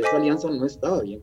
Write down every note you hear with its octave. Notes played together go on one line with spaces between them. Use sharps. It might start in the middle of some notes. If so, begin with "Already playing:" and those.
A4 C5 D#5 G#5 D6 B6